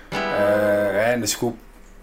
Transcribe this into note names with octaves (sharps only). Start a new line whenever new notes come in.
G3 G#3 B3 E4